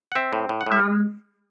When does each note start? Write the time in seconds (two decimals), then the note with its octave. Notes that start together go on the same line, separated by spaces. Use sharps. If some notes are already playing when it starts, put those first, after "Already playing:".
0.12 F#5
0.15 C4 E5
0.33 A2
0.49 A2
0.61 F#5
0.66 A2
0.72 E5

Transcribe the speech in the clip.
Ähm,